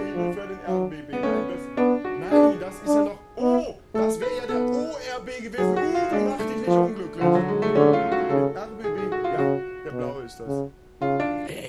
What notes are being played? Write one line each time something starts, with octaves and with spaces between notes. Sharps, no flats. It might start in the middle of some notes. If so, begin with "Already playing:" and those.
Already playing: D4 F#4
F3
F#3
B3
A3 C#4
B3 D4
F#4
D4 G#4
D4
B3
A3 A4
B4
B3 A4
F#3 G#4
F#4
F4
G#3 D4
A3
F3
D3 F3
F#3
G#3
A3
D3 C#4
F4
F#4
C#3 A4
G#4
G#4
F#4
F4
C#3 F#4
B2
C#3
C#3 F4
D4